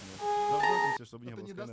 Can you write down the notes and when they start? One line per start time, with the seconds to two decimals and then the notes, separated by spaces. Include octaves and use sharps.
0.21 G#4
0.60 A5 A#5